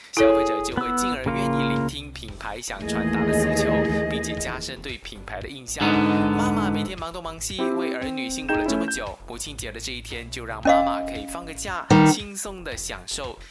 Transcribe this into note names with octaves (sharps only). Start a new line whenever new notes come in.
E4 G#4 A4 C#5
B3 E6
C#3 A#3 F4
D#2 E3 A3 G#4 D#5
G#2 D3 B3 D#4
C4 E4 G4
C4
D#4 G#4 G5 G6 E7
A3 C#4 E4
G6
C#4 D#5 F5
D#3 G3